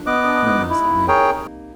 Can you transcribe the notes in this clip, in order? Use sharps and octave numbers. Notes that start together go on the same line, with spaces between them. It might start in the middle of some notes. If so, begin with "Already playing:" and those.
B3 D#5 D6 F#6
E4
G#4 A#4 C#5 G5